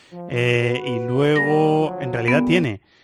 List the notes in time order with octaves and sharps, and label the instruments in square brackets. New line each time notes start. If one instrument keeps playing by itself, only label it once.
[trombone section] F3
F#4 B4
[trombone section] B2 G3 A#3 [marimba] A#6
[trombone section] D2 F3 F#3
[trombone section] A#2 D3 G3 [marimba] B3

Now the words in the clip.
Eh, y luego, en realidad, tiene